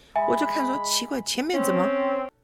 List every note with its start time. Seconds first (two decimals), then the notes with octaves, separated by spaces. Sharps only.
0.16 G#3 E5 G#5 B5
1.54 C4 C#4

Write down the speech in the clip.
我就看说奇怪，前面怎么